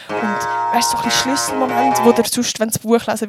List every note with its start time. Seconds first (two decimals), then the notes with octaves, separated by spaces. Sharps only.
0.09 G#2
0.17 A#2
1.04 A#2
1.25 A#2
1.48 G#2
1.69 A#2
1.91 B2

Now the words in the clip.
Und weißt du, so ein bisschen Schlüsselmoment, wo dir sonst, wenn du das Buch lesen